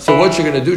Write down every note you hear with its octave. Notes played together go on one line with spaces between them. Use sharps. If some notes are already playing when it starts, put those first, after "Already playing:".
E3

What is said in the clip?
So what she's going to do?